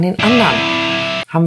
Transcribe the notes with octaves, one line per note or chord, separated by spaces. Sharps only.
E4 D5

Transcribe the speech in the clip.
den anderen. Haben